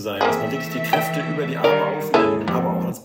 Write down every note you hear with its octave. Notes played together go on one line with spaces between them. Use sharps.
E3 A3 A#3 C4 G#4 E5
G5
D#3 G3 A#4 D5
D#2 G#2 E4 G#4 A4 C#5 E5 G#5
F2 G4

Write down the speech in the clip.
sein, dass man wirklich die Kräfte über die Arme aufnimmt, aber auch ans